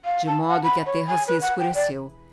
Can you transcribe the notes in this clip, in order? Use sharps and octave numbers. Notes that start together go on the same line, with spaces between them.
F5
A5
F#5
B5
C#5
G#5
B4
F#5
G5
D5